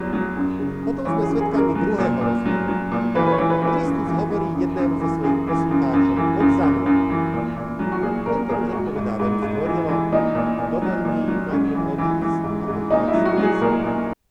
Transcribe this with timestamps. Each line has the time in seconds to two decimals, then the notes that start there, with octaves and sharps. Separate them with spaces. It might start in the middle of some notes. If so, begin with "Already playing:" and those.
Already playing: E2 F#3
0.13 F#3
0.36 F#2
0.59 C#3
0.82 F#2
1.05 E3 C#5
1.23 G#4
1.29 F#2
1.41 G#4
1.52 F#2
1.57 A#4
1.75 F#3
1.98 A#2
2.21 A#2
2.46 F#3
2.68 F#3
2.92 A#2
3.15 E3 B4
3.26 B4
3.32 C#5
3.38 E3
3.50 B4
3.62 E3
3.67 B4
3.84 F#2
4.07 E3
4.30 E3
4.55 F#2
4.77 F#2
5.00 E3
5.24 F#2 G#4
5.47 E3
5.71 F#2
5.93 F#2
6.17 E3
6.40 F#2
6.63 F#2
6.86 F#2
7.10 E3
7.34 A#2
7.56 A#2
7.79 F#3
7.92 F#4
8.02 A#2 G#4
8.26 A#2 A#4
8.49 A#2 G#4
8.72 G#2 F#4
8.96 G#2
9.19 G#2
9.42 G#2
9.66 E3
9.89 E3
10.12 A#2 D#4
10.35 A#2
10.59 A#2
10.82 F#3
11.05 A#2
11.28 F#3
11.51 G#2 C#4
11.75 E3
11.98 E3
12.22 E3
12.44 G#2
12.68 G#2
12.90 A#2 D#4
13.08 E4
13.14 F#3
13.25 F#4
13.38 F#3
13.43 G#4
13.61 A#2 A#4
13.84 A#2